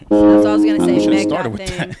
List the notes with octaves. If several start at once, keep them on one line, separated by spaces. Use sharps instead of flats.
G#2
F2
G#2
G#2